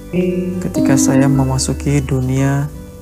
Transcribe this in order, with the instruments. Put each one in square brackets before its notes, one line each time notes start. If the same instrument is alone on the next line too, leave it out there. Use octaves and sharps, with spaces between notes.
[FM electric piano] F3 F#3
[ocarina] C4 [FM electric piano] D#4